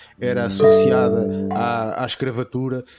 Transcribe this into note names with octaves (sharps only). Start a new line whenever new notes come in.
G2
A4 E5
F#5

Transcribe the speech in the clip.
era associada à, à escravatura.